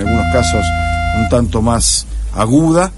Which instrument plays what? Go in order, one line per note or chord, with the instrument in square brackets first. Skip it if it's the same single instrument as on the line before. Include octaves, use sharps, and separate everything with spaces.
[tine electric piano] E2 [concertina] F5